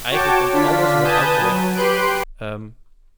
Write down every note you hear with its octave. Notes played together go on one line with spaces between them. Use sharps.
F#4 C#5 G5 A5 D6
D3 D4 F4 B6
B4 G#5 A5 D#6 G6
F#3
G4 B4 C6 F#6 D7